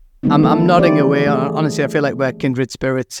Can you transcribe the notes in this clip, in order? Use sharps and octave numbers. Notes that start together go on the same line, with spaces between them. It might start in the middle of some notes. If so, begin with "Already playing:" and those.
D#3 G3 A3 B3 C4 D#4
D#3 F3 A#3 E4 A4
E3 C#4 E4 G4 C5 D5
A3 G#4